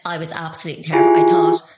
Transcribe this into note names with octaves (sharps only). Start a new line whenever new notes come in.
E4 F4 G4 G#4 G#5